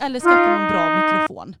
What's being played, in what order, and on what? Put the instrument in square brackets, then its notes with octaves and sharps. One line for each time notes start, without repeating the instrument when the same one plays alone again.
[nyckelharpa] D#4 [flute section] F4